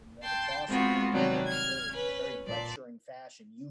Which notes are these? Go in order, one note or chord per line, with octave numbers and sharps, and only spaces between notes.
G5 A5 C6 G6
G#3 B3 C4 F4 F#4
C3 D#3 F#3 G3 D4
F6 G#6
C#4 B4
A#2 D5 A5